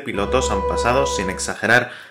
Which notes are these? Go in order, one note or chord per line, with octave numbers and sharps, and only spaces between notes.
C#2 B4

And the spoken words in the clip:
pilotos han pasado, sin exagerar,